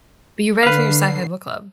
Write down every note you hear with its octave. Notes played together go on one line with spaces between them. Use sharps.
D3 B4 F5 C7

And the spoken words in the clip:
But you read it for your sci fi book club.